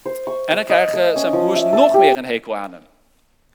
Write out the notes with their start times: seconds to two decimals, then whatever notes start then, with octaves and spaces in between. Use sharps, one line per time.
0.06 C5
0.27 C#6
0.53 D6
0.70 D#5
0.93 A3
1.16 C#4
1.33 F3
1.55 E5
1.73 A4
1.94 G4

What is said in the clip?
En dan krijgen zijn broers nog meer een hekel aan hem.